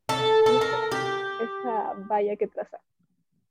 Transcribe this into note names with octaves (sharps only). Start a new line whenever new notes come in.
A4
A4
A#4
G4